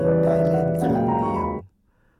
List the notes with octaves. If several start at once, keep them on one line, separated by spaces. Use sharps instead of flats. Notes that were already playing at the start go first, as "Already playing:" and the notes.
Already playing: E2 C#3 E3 G3 B4 C#5
D5
E5
F#5
C#2 C#3 F#3 A#3 C#4 F#5
G5
A#5
C#6
B5